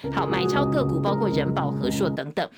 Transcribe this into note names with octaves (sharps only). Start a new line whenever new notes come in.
C#2 A#4
G#4
G#3 F#4
G#4
C#2
C#2
G#3 A#4
C#2
G#3
C#2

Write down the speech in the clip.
好，买超个股包括人保、和硕等等。